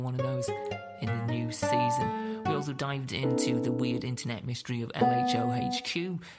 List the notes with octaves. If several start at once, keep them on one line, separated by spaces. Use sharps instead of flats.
C#5
G#4
F5
A#2
D#4
D4
A3
F#4
B3 C#4 D#4 A4 B4
B3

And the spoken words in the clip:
one of those in the new season. We also dived into the weird internet mystery of LHOHQ.